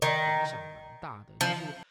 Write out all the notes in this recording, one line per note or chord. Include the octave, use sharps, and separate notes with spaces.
D#3
F3